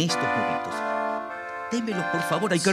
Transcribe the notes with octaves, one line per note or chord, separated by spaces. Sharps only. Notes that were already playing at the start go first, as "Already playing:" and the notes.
B3 D4 F4 B4 D5
A3 D4 F4
F4 A4 C5
D4 F4 C5 G5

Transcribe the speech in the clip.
estos momentos. Démelos, por favor, hay que